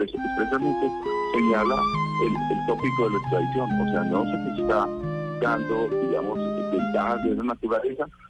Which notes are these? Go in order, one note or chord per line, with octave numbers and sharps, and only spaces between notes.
C4 G5
F4 G#5
G#4 B5
C6
G#3
D6
D#3 C6
B3 G#5
C3 C6
C3 G#5
G#3 G5
D4 F5
F4 D#5
D#3 D5
D4 C5
G4 D5
G#3 D#5
G#3 F5
C4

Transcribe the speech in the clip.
expresamente señala el, tópico de la extradición. O sea, no se está dando, digamos, ventajas de esa naturaleza,